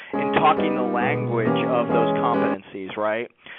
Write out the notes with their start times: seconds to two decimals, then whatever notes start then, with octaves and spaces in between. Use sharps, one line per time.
0.13 G#3 C#4 G#4
0.57 G3 B3 D#4
1.01 B2 G#3 B3
1.45 E3 A#3 C#4 G4
1.89 E3 G#3 C#4 G#4 C#5
2.33 G#3 C#4 G4 B4